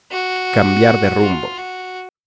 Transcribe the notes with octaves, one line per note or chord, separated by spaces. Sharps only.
F#4
F4
F#4